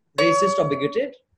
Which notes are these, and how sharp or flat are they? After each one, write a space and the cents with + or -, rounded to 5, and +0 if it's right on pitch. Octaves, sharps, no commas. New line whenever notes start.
C#5 +35